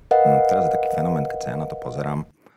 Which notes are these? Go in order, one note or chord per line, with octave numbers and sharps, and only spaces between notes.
A#4 B4 D#5 F5 F#5